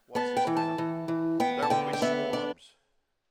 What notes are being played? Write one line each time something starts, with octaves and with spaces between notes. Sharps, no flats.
B3 A5
G5
E3
A5
E3
E3
B3 G5
A5
D3 G5
G5
B3 E5
D4 D5